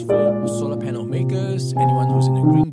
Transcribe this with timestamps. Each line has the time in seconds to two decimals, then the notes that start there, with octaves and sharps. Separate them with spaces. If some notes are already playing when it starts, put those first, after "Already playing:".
Already playing: A#2
0.09 G#3 D5
0.26 D5
0.43 A#2
0.76 A#2
1.09 C3
1.42 C3
1.76 C3 G#5
2.09 C3
2.43 D#3